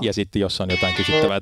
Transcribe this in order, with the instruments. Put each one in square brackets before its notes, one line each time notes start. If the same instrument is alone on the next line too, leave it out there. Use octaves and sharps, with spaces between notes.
[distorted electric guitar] F#4
D4
[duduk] D#3